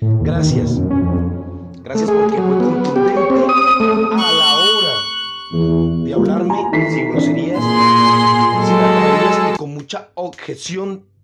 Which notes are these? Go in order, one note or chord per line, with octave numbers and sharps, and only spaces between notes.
A2
D#2
D#3
B2
D#2
F#2
C#4
F2
A3
G#4
F#3
B3
G4
C#5
C4
D#6
A3
C#6 F#6
E2
G3 A#3 F4
G#5 A#5
D#3 E3 E4 A4 B6 C7
E3 C4 D4 E4
A#2 G#4 C6
F#3 G#3 A4